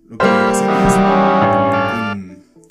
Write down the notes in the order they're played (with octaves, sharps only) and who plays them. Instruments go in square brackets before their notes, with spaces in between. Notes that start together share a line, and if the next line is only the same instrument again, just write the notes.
[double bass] G3 [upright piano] A#3 A#4 C5 [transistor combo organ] F4 B5
[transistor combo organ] E3 F#3 D#4
[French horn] C#4
[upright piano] A1 G2
[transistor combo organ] A4 D5 F5